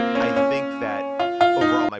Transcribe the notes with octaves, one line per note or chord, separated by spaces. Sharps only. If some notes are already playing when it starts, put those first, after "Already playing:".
Already playing: A#3 C4 F4
C#4
C#4
F4
F4
D#4